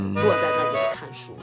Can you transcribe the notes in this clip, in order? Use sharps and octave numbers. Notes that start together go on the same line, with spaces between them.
B4 D#5
C#5 E5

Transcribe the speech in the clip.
坐在那里看书。